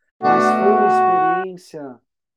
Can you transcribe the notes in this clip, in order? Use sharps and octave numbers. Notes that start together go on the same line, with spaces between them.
B2 A3 D4 F#4
F#4